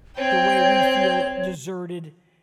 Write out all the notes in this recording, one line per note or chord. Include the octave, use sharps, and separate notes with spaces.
C4 C#5 G5